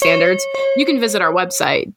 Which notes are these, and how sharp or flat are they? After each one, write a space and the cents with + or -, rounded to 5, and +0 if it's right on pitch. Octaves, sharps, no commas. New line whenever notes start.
C#5 -20
C#5 -35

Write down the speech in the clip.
standards, you can visit our website,